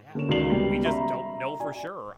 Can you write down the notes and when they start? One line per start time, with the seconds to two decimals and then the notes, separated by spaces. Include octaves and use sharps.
0.15 D3 A#3 C#4 E7
0.29 C#2 D#3 F#4 D5 C7 F#7
0.50 C#2 G3 B3 C7
0.85 E5 A#5 B5
1.60 D5 G#5